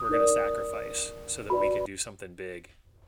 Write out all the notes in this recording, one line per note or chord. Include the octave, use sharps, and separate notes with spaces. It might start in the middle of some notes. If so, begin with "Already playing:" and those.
Already playing: D#6
D#4 A#4 D5
F#4 B4 D5 B5